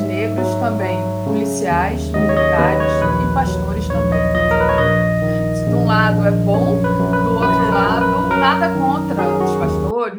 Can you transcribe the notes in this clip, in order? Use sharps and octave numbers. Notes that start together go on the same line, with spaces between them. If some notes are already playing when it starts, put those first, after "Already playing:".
Already playing: G#2 F#3 E5
F#3
F#3
C#3
D#2
D#2 D#5
C#5
D#5
D#2 B4
C#5
A#1 B4
F#3
A#1 C#5
D#5
A#2 D#5
A#4
B4
C#5
A#1 D#5
D#3
A#1
A#1
F#2 C#5
B4
F#2
B4
F#2 B4
A#4
F#2
B4
F#3 A#4
D#3
F#3 G#4
F#4
D#2